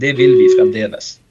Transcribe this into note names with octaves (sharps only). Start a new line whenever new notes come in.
F#4